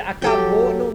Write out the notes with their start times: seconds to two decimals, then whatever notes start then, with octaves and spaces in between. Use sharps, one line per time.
0.22 F#3 G4 A4 G5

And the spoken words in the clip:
acabou, não